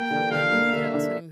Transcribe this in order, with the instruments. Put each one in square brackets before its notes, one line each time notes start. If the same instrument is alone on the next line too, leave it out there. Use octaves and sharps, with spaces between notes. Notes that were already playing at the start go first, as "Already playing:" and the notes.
Already playing: [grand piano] A#3 [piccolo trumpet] G5
[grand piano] D3
[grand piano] D3 [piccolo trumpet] F5
[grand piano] A#3
[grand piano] D3 [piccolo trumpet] E5
[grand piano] D3